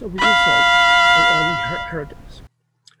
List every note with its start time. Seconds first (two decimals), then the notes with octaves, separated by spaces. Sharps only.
0.18 F5 B5